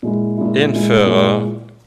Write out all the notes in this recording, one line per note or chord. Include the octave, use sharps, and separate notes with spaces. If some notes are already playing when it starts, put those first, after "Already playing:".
A#2 G#3 E4
A#2 G#3 E4
A#2 G#3 E4
A#2 G#3 E4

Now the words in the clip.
innfører